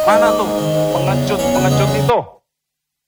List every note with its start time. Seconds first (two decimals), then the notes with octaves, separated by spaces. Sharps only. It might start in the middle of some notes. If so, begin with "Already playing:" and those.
Already playing: D#4 D#5
0.09 G#2
0.25 A#3
0.41 G#2
0.58 D#3
0.74 G#2
0.91 C#3
1.06 E2
1.22 F#3
1.39 E2 C#4 C#5
1.54 C#3 B3 B4
1.71 E2 G#3 G#4
1.87 C#3 F#3 F#4